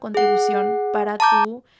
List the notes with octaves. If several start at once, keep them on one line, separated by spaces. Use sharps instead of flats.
G#4 F#5
A5 A#5 D6 G6